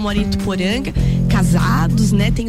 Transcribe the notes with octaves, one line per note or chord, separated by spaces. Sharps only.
G3
F1